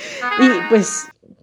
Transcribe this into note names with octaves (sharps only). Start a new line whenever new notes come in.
B3
G#4
F#4
D#4